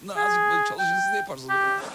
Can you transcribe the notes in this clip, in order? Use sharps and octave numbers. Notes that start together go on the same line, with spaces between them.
G#4
G5
G4